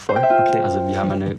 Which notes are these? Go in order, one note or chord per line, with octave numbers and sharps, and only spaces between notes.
C5
G5
E5
F4